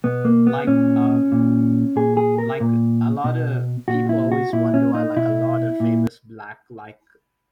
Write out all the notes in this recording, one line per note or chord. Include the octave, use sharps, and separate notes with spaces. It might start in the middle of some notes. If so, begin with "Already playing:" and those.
B2 B3
A#3
B3
A#2 C#4
A#2
A#2 G#4
G#4
A#4
A#2
B2
A#2 F#4
E4
F#4
A#2 E4
C#4
D#4
B2 E4
A#2